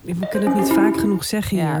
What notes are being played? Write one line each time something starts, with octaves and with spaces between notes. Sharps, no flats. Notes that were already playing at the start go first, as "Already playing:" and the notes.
D#5
C5
C#4
G4
E4